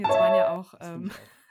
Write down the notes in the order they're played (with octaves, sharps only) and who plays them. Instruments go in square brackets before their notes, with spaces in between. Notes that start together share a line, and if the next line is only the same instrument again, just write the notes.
[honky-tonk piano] A5
C#5
E5